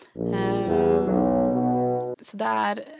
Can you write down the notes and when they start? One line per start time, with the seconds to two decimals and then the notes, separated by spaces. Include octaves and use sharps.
0.16 A#1
0.65 E2
1.07 B1
1.53 B2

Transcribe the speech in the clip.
Eh, så det er,